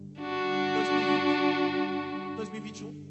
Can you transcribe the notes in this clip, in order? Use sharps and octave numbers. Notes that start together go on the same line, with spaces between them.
D4 F#4